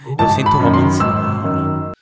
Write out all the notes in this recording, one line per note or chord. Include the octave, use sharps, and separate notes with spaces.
G#1 A5
B5
F#2 D#3
C6
G#1 E6
F#2 D#3